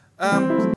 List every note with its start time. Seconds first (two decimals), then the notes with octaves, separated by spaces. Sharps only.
0.24 A3
0.32 E3 G3 C4
0.50 E4
0.58 F#3 A3